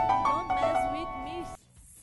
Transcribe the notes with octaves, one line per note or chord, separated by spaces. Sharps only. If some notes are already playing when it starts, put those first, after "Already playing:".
Already playing: E5 F#5 A5
G5 B5
A5 C#6
F#5
E5
F#5